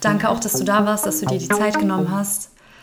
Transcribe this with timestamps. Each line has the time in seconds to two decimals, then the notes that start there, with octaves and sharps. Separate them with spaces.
0.07 D#3
0.31 A#3
0.54 C3
0.79 G#3
1.03 D#4
1.26 C3
1.50 G#3
1.74 D#4
1.98 D#3